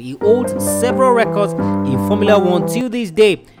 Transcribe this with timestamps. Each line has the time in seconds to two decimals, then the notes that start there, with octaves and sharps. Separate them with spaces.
0.21 G2 A#4
0.44 C5
0.55 G2
0.67 D5
0.89 G3 C5
1.25 E3
1.58 G2
1.93 G2
2.26 G3
2.61 E3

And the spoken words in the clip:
He holds several records in Formula One till this day,